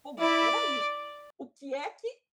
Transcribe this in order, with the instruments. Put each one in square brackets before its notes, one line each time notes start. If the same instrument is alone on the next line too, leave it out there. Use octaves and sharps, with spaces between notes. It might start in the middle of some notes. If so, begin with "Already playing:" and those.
[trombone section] E4 [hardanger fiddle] D5